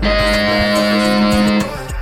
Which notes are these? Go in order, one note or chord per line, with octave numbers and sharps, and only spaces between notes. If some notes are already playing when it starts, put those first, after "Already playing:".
G#2 D#5